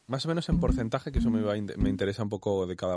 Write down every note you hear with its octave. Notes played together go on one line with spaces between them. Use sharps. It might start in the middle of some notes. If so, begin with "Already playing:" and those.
F3
C4
A#3
C4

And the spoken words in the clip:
Más o menos en porcentaje, que eso me, va me interesa un poco de cada